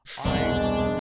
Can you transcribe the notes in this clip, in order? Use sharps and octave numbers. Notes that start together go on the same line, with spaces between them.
E1 C2 G#3 D4